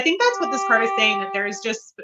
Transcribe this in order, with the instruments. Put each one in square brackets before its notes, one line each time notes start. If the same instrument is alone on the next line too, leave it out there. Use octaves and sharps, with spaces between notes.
[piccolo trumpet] G4